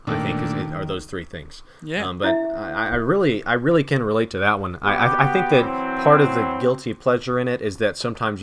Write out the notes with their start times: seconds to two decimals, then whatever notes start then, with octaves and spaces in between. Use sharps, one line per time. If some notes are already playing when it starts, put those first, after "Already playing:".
0.07 A#2 D#3 A3 D4 A4
2.24 E4 E5
4.85 B3 F#4 G4
5.59 E3 F#3 C4